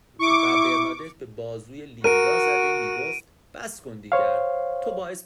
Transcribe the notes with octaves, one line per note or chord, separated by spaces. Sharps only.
E4 C#6 D6
F#4 A#4 D7 D#7
C5 C#5 F5